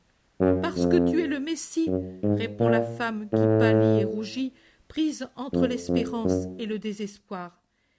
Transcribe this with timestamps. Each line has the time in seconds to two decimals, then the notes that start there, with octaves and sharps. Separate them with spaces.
0.41 F#2
0.76 F2
1.87 F#2
2.23 G#2
2.59 A#2
3.33 A2
5.53 F2
5.88 F2
6.25 F#2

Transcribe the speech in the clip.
Parce que tu es le Messie, répond la femme qui pâlit et rougit, prise entre l'espérance et le désespoir.